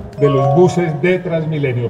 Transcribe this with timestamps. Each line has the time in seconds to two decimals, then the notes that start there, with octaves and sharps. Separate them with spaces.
0.18 D#5
0.25 C#6
0.31 C#5
0.38 F5
0.44 F#5